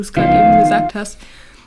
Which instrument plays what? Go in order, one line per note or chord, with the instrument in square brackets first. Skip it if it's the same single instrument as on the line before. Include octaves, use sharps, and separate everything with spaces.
[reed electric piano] C#2 F3 B3 [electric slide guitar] D#3 [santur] F4 [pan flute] F5